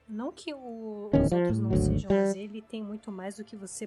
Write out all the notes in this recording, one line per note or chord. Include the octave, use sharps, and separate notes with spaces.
D1 E2 D#3 C#4
F3
A2
G#1 D2 F#3
G3